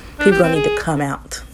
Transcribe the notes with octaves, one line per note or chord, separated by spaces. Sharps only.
D4
G4
C4
G#4